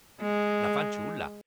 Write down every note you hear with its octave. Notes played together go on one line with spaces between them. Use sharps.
G#3